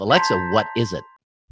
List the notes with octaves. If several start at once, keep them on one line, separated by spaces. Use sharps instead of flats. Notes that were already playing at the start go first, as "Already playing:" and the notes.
A5 A#5 C6 G6 G#6 B6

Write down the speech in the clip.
Alexa, what is it?